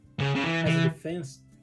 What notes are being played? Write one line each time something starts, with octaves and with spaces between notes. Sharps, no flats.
C#3
C#3
E3
E3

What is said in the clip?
As a defense,